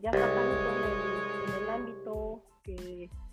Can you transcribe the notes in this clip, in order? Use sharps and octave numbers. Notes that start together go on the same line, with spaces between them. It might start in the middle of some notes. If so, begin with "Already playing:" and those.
C2 G#3 G4 C#5